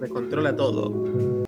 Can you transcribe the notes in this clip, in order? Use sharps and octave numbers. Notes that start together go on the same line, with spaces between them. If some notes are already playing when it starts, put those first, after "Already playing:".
Already playing: A3
F#4
A2
D#4
G#3
F#4
B2